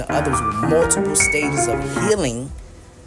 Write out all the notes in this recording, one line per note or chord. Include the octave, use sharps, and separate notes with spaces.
D#2
D6
E2
A#4
G3
C#7
D2
F4
C#3
A#2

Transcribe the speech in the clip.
and others with multiple stages of healing.